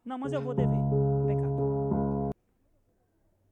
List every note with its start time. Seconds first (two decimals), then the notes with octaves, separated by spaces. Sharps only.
0.24 C#3
0.58 C#2
0.91 C#3
1.24 C#3
1.58 C#3
1.91 C#2